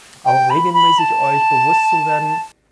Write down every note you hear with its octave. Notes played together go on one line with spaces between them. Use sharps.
G5
B5
B5
A5